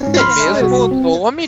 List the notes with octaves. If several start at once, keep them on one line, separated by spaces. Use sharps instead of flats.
G#2 C#4
B5 C6 F6 C7
C2 F#4
C4